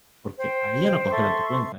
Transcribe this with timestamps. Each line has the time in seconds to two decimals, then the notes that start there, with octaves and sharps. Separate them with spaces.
0.38 C5 G5
1.10 A4 E5 C6 C#6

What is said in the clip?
Porque ahí ya no congelan tu cuenta,